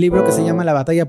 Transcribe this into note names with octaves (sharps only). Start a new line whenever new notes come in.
A2 F#3 A3 C4 B4